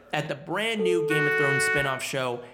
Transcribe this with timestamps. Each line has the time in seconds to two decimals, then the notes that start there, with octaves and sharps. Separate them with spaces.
0.79 A4
1.11 F#4